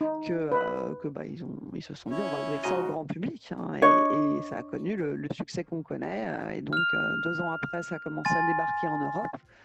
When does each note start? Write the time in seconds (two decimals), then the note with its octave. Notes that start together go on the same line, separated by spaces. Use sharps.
0.01 D#4
0.52 B4
2.11 C#4 E4 C#5
2.64 G#2 C#3 F#4 D#5
3.82 D4 C#5 D#5
6.73 F6 F7
8.25 G#5 C6 A6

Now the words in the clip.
que, euh, que bah, ils, ont, ils se sont dit, on va ouvrir ça au grand public. Hein. Et, et, ça a connu le, le succès qu'on connaît. Euh, et donc, euh, deux ans après, ça a commencé à débarquer en Europe.